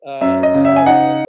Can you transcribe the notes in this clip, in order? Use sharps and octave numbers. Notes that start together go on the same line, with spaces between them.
F#2 E5
D#5
C#3
E5
G#5
D#4 F#5